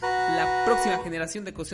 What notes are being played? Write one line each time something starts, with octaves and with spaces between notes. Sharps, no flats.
F#4 B4 A#5 F#6